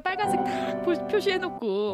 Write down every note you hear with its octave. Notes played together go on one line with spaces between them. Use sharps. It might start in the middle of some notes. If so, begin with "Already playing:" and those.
F#5
B2 G3 C4 G5
F#5
E5
D5